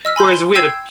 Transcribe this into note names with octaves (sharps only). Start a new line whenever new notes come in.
D#5 E6 F6 B6
G#5 B5 C6 G6
G7
G5 E6 G6 G#6 C7 E7